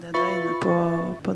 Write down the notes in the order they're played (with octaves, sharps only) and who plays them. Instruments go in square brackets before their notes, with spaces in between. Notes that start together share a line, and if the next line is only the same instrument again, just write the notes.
[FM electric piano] F4 B4 E5 B5 C#6 A6